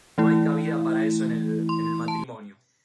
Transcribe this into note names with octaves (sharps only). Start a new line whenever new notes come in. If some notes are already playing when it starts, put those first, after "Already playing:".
E3 A3 E4
C6
A5